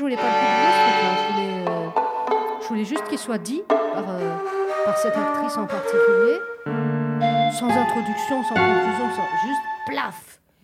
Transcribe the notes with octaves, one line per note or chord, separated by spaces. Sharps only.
D3 F#3 G3 A4
A3
B4 A5
B3 A4
G#3
D4 A4 E5
G4
G4
D#5
D4
C#5
A#4
D3 A3 A#3
F5
G#4 A5
F#4 F5 F#5